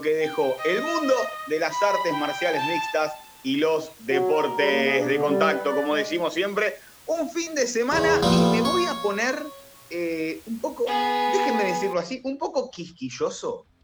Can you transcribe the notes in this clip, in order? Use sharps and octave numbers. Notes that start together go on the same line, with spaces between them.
G5
D#5
B5
G5
A5
F#3
A#4
G3
A#3
G#4
D4
D3
G3
B4
D5
G#3
E2 C#3
A#2 F3 G3 A#3 B3
C#5
B3 G#4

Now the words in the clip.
que dejó el mundo de las artes marciales mixtas y los deportes de contacto, como decimos siempre. Un fin de semana y me voy a poner eh, un poco, déjenme decirlo así, un poco quisquilloso,